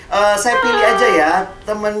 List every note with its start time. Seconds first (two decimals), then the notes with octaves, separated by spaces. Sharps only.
0.51 C5
0.63 A#4
0.74 G#4
0.85 G4